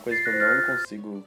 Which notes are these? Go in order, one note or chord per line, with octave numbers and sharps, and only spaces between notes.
F4 A6 C7
F#6 A#6
C5
F6 A6
F4